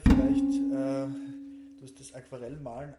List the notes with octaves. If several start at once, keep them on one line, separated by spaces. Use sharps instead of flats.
C4 C#4